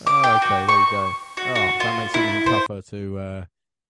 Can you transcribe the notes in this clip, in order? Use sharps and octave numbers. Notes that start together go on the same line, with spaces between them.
D6
G5
F#4
C#6
F#4
F#4
F4
E4
C5